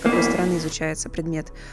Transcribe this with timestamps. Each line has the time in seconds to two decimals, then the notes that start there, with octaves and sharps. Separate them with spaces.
0.06 A#3
0.09 B2
0.12 E3